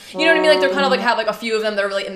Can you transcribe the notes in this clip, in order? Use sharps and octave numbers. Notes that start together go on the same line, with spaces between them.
F#3
G3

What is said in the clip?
you know what I mean? Like they're kind of like have like a few of them that are really in